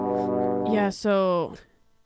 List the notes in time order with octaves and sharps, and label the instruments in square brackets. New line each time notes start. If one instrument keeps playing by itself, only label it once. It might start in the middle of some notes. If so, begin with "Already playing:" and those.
Already playing: [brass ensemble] G2 B2